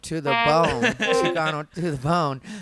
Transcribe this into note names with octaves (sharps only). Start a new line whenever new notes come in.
A#3 A#4
C4 A#4
F4